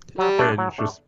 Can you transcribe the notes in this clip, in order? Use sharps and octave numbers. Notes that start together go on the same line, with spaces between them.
F#3 G3
A3 D4
F#3
A3 D4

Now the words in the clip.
and it's just